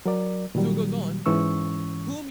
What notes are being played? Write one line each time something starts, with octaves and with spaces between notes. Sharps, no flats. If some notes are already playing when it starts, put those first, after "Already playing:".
F#3 A#4 D5
A#2 D#3 F#3 G3
G#2 E3 C#4 C#6 E6